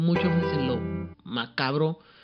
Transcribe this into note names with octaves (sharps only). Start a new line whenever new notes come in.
F2 E3 G3 G4 B4
G4 B4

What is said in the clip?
mucho énfasis en lo macabro